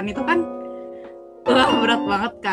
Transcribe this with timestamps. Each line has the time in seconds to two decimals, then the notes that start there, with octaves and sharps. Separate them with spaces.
0.15 B3 G#4 C#5
1.46 A#2 A4 C#5 D#5 A5
1.66 B3 D4 A#4 C5 A5 F7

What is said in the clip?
itu kan uh, berat banget